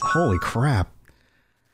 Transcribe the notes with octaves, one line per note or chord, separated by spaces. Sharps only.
C#6 E6 F#6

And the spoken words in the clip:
Holy crap.